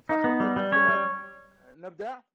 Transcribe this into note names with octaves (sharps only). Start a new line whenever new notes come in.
D#4
B3
G3
G3
C#4 C#5
G3